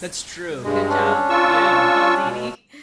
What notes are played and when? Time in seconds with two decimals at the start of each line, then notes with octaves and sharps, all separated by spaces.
0.64 G2 G#3
0.89 C#4 D4
1.30 F4 C#6 E6
2.25 B2